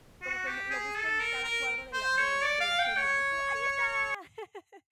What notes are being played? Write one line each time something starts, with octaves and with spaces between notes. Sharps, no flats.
F#4
G4
G#4
A4
A#4
A#4
C5
C#5
D5
F5
G5
C#5